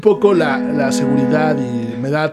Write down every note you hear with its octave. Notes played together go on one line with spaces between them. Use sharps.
G#3 B3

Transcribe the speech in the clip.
poco la, la seguridad y me da